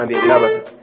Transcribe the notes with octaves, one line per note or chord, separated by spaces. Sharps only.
G4
F4
A#5
A4